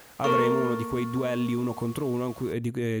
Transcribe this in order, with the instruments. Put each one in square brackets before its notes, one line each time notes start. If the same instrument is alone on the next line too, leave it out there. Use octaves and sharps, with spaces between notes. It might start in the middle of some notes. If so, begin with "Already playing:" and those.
[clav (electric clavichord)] A#3 [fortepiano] A4 A#4 [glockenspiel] C#6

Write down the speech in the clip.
avremo uno di quei duelli uno contro uno di,